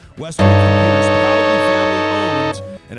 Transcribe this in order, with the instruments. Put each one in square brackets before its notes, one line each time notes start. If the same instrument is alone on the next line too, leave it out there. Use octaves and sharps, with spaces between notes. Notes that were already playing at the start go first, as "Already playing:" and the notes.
[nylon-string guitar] G2 [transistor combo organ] D#4 A4 [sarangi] C#5